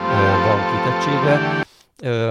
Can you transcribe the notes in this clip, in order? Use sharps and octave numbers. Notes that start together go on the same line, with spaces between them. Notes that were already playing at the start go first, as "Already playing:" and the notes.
Already playing: G2 F3 A3 C4
G4
A4
G2 F3 A3 C4
E2 D3 A3 G4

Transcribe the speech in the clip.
van kitettsége.